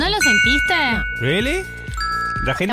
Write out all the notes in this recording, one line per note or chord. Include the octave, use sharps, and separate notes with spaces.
F#6 C#7 D#7 F7
E6 G#6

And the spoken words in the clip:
¿No lo sentiste? ¿Really? La gente.